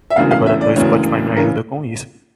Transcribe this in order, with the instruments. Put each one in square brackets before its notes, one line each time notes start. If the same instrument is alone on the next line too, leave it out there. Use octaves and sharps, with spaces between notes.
[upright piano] E5
E1 D2 C#3 E3 F5
F5
E5
D5
E1 D2 C#3 E3 C#5
C#3 E3 A#4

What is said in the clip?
E agora até o Spotify me ajuda com isso.